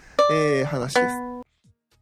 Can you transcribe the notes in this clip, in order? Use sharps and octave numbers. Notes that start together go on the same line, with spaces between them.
D5
B3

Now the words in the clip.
えー、話です。